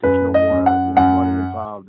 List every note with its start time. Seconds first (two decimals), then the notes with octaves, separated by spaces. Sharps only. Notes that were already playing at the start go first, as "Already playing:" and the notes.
0.03 F#2 B4
0.34 D#5
0.51 F#2
0.66 F#5
0.97 F#2 F#5